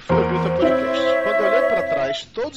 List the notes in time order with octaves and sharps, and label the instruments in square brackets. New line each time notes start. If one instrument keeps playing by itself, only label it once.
[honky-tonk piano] E2 A#3 A#4 [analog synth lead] C5
[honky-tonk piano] C4 E4 [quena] C#5 [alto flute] E5